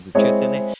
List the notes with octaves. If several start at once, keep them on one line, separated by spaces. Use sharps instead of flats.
G#3 C4 E4 G#4 C#5